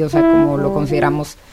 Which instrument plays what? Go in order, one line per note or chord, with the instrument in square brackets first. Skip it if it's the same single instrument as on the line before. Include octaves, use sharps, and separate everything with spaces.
[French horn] E4
G3
F4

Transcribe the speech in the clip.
o sea, como lo consideramos